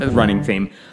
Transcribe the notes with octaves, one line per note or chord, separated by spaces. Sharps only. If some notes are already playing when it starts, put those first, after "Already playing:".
B2
G2
D3